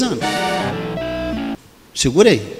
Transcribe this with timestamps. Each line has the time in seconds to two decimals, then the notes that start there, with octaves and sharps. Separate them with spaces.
0.21 C#3 G#3 D#4 D5 F#5 A#5
0.36 F3 G3 G#3
0.60 G2 C3 D#5 F#5 G#5
0.72 B1 E3 A4
0.97 D#4 E5
1.33 A3 C#4